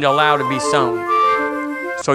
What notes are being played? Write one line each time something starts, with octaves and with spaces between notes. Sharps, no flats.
D6
A4 F6
D6
C5
C6
D4 A5
A4 C6
F4
F4
A4 D6
C5
D4
C5
C5
F4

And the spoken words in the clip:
to allow to be sown. So